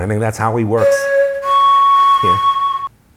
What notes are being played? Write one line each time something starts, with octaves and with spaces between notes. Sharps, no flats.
C#5
C#6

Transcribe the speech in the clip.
I think that's how he works here.